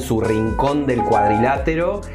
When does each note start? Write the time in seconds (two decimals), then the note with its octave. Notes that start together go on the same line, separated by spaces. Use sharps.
0.23 B4
0.60 D#6
0.98 G#4
1.14 G5
1.27 F5